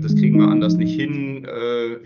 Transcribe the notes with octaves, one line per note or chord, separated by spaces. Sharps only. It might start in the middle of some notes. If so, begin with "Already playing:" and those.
Already playing: D#3
G#3
D#4
F3